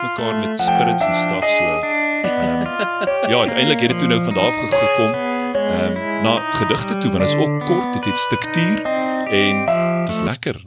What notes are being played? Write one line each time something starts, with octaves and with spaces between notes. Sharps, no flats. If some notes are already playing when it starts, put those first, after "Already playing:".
Already playing: F4
A3
F3 F#5
G5
F#5
D4 E5
G#4 D#5
D4
B3 D5
F4
G4 C#5
A#3
F3
D#4
G#4 C#5
B3
G#3 C#5
E4
D#4
G3
D3 D5
B3
B4
D#4
C4 D#5
G4
F3 E5
A3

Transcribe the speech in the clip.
mekaar met spirits en stuff so. Ehm um, ja, uiteindelik het dit toe nou van daar af gekom ehm um, na gedigte toe want dit is ook kort, dit het struktuur en dis lekker.